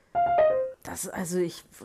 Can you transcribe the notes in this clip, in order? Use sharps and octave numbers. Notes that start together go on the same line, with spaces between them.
F5
F5
D#5
C5